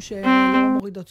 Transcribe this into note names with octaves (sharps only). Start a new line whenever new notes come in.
C4